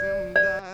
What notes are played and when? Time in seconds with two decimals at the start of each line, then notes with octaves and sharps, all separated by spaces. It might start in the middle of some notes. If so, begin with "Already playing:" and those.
Already playing: D5
0.36 D5